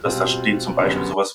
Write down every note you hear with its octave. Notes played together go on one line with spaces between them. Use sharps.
B2 G3 C4 F4
F#1 F#2 D3 G3 B3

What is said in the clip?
dass da steht zum Beispiel sowas